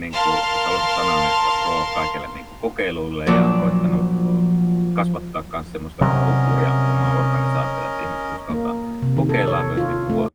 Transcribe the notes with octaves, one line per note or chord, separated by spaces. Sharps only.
A#4 F5 A5 C6 F6
A#2 F3 F#3 D4
C3 F#3 G3 C#4 A#4 D#5
A#3
C3
D#3
A4
C#5
F4
A3